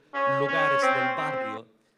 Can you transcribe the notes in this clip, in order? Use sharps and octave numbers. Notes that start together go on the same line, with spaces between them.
C#4
C#4
C4
C4